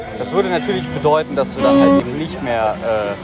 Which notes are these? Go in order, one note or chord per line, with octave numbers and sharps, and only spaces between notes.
B3
C#4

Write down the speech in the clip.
Das würde natürlich bedeuten, dass du dann halt eben nicht mehr,